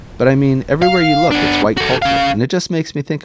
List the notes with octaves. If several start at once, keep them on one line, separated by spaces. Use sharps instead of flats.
F5
B3 D4
F#4 A4
C#4 F5